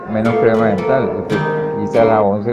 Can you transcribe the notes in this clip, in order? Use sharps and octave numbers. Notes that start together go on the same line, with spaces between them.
A#2 A3 B3 F5
E3 F4 B4
A#3 A4
D#3 G3 G#3 C4 D#4 G4
G2 A3 A#3 A#5 C6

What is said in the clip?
menos crema dental, usted quizás la 11